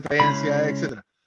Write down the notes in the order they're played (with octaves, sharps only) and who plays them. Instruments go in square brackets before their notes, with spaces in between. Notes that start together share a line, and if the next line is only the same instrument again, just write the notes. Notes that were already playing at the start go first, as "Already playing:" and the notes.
[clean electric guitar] C#3 G#3 C#4 E4 B5